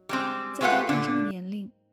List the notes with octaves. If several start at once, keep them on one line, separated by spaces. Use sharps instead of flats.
G3 G#3 C4
G#3 A3 F4 G4 B4 F#5
A#2 D3 D4